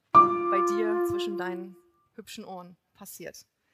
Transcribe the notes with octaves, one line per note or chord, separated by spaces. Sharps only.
F4 D6